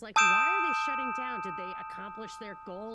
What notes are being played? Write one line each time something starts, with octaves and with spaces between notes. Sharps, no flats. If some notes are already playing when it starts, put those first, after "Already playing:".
A5 D#6 E6 G6 D7 E7